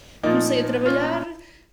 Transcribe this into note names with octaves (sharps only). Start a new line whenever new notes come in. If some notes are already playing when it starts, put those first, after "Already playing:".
A#2 F3 A#3 D#4
C#4 F4